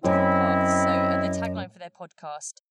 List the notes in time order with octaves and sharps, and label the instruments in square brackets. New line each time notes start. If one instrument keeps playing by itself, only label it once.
[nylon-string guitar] F#2 [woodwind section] C4 E4 [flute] D#5